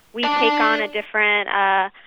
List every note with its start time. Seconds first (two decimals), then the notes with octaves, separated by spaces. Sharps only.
0.24 D5 A5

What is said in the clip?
we take on a different uh,